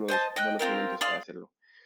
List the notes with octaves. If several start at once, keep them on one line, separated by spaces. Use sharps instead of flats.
C5 D#5 G#5 A5
D#5 G5 F#6
C4 F4 G4 A#4
G#4 D5 F5 C6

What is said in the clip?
los buenos momentos para hacerlo.